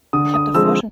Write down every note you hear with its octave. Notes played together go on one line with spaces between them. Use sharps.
D3 D#6
D#6
F3 G#3 C4 E6